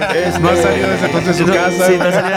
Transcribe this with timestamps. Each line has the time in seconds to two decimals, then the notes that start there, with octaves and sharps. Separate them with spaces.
0.09 G4
0.18 F2 F4
0.45 D3 C4
0.54 F4
0.62 D4
0.71 A#2 C4
0.98 A#2 D4
1.25 C2 F4
1.52 F3 A#4
1.79 F3